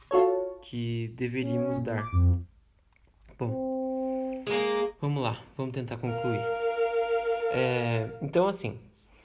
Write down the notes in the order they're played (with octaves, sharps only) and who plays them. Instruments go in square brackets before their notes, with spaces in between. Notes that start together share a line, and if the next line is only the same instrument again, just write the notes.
[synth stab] F4 F#4 A4 C#5
[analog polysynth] C#4
A#2
D6
F2
[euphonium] C4
[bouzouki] G#3 A#3
[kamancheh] A#4 F5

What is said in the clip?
que deveríamos dar. Bom, Vamos lá, vamos tentar concluir. É, então, assim,